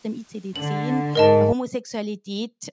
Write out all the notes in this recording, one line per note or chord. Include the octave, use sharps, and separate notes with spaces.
D3 F#7
G#2 A#4 D#5 A5